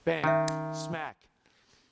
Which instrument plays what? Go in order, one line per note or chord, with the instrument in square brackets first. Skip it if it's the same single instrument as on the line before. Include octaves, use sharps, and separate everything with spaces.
[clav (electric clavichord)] D#3 [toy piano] C#4 E5